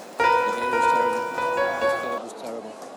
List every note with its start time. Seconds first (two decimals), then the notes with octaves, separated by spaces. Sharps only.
0.20 A#4
0.24 B4
0.62 B4
0.73 A#4
0.83 B4
1.00 B4
1.38 B4
1.57 C#5
1.81 C#5